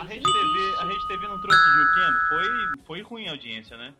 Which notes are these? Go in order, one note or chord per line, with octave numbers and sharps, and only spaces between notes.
D#6 F#7
E6 F#6 G#6